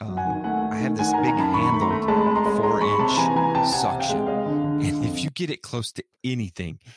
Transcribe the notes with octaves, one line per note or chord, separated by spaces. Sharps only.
F#3
F#5 G#5
D#3
A3 F#5 G#5
A3
D#3
D#3 F#5 G#5
D#3 G#5 A#5
G#5 A#5
F#2 A5 B5
D#3 B5 C#6
A3 B5
A#5 C6
A3
G#3 A5 B5
G#3
A#5 C6
G#3
G#3 A#5 C6
G#3 B5 C#6
C3 A5 B5
E3 G#5 A#5
E3 G#5 A#5
C3 G5 A5
C3 F#5 G#5
C3
F5 G5
G#3
G#3 D#5 F5
D3
D3
D3
F2